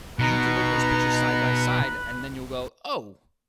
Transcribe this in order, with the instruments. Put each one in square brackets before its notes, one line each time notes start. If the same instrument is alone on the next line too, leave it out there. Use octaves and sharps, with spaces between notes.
[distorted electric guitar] B2 [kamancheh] D#4 A#5 [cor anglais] B4